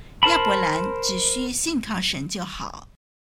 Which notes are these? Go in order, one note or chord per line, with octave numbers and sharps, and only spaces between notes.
A#4 C5 A5 B5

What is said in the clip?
亚伯兰只需信靠神就好。